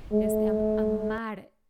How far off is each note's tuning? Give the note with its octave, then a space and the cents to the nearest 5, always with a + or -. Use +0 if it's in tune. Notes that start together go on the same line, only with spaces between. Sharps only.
A3 -40